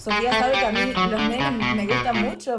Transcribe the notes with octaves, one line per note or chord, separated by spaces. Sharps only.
G#3
A3
G3
G3
F#3
D3
C#3
B2
B2
A#2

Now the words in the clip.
Sofía sabe que a mí los nenes me gustan mucho,